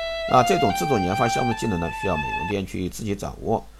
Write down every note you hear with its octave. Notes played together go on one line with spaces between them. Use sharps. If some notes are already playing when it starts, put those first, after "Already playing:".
Already playing: E5
F5
G5
G5
A5